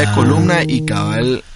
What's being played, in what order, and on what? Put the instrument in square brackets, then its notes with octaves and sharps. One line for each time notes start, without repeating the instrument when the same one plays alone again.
[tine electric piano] D#3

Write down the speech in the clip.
de Ah. columna y cabal